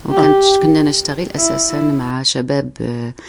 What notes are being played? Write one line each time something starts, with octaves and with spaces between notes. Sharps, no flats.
G4
E4
E4